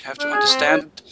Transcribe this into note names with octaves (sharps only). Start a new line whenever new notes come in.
D4
G#4
C4
C#5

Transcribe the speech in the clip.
You have to understand